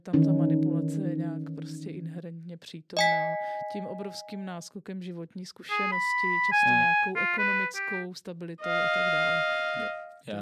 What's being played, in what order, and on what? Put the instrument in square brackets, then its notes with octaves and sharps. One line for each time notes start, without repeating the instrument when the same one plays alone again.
[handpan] D#3 E3 C#4 D#4
[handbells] D#5 G#5 B6
[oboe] G#4
B5
G#5
F4
B4
G4
[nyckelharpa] D#5 F5